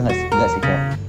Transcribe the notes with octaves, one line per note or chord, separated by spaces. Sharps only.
F#4
A#4
C#3